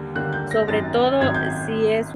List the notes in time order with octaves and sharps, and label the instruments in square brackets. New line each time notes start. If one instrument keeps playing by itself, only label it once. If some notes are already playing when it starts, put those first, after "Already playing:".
Already playing: [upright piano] D#2 D3 G3 A#3
D#2 D3 G3 A#3 F#6
G6
A#6
G#1 F#2 D#3 A6
G#1 F#2 D#3 G#6
G6